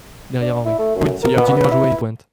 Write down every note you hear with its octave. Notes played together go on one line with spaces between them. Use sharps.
D4
E4
A3
F#2
A#4
B3
B4
E4